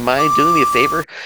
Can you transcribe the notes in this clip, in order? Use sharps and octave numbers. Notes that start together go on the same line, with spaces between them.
D6